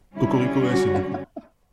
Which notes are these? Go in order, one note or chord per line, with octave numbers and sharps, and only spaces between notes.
D3 G3 C#4 E4
F#4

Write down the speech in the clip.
Cocorico OS, du coup.